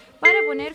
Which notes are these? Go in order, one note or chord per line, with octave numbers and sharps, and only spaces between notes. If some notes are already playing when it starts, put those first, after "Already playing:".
A4 C7